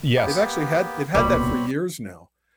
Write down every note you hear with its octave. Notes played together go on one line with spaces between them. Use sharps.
A#3 B3 G4
D1 C2 B2 G3 A#3 C4 C#5 B5